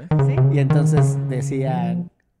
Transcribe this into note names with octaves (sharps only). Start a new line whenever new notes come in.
D#3
C#3
C3
C#3
D#3
C#3
D#3
F3